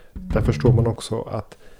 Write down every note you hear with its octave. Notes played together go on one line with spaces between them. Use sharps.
F#3
D2 A#2
D3 A3
G2 B2
B3